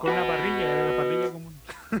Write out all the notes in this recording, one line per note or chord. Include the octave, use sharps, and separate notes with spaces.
F#4 B4